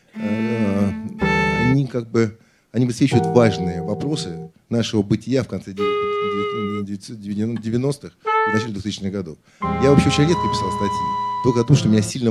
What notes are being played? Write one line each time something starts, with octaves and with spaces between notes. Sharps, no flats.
A3
D2 E3 G3 A4
E3 G4 A#4 F#5
G#4
A4
E2 A#2 G3 G#3 C4 C6
B5
A2 F3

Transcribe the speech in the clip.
э, э, они как бы, они высвечивают важные вопросы нашего бытия в конце 90-х и начале 2000-х годов. Я вообще очень редко писал статьи, только о том, что меня сильно